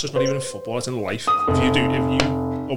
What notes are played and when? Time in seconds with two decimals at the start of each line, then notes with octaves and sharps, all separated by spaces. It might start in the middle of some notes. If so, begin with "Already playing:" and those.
0.16 C5
1.27 D#6
1.47 F1